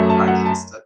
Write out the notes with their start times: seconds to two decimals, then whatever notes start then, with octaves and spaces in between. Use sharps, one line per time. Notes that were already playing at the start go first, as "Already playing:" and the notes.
Already playing: F#2 F#3 A3
0.09 A5
0.28 F#5
0.45 A5